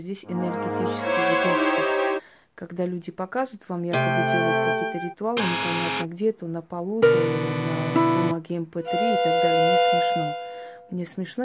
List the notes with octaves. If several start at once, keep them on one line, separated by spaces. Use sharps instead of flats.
G#2 A#3
E4 C5 C#5 F#5 C6 D6
D#4 G4
C3 A3 G5
C4 G#4
B2 D3 A#4
E4
B4 F5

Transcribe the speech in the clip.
здесь энергетический сгусток. Когда люди показывают вам, якобы делают какие-то ритуалы, непонятно где, то на полу, то на бумаге МП3 эм и так далее, мне смешно. Мне смешно